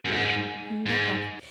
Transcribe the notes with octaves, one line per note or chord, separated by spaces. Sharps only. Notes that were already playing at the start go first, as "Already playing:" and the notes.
F#2
G#2
G#2